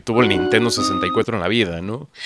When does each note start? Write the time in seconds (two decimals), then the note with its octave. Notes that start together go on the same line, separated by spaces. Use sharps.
0.14 D#6
0.19 F#4 F#6
0.26 D#4
0.34 D4 F#4
0.77 C4 D#4 D#6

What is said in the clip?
tuvo el Nintendo 64 en la vida, ¿no?